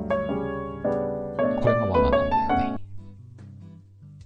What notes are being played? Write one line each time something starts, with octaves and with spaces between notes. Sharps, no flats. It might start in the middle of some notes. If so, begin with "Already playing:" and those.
Already playing: G2 F#3 A3
C#5
C#3 G3 C#4
C#3 G3 B3 D4
B2 A3 D4 C#5
D5
B2 A3 C#4 B4
C#5
A5
B2 A3 C#4 F#5